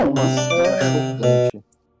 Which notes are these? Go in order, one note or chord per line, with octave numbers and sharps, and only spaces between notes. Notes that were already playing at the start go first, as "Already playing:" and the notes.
C3
D4
D6
D#5
C3
B2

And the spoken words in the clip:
É uma cena é... chocante.